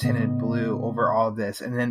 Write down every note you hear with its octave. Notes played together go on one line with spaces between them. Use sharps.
A2 C#3 B3 D#5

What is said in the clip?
tinted blue over all this, and then